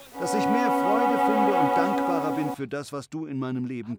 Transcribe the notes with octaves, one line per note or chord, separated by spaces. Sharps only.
B3 C#4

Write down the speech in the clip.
dass ich mehr Freude finde und dankbarer bin für das, was du in meinem Leben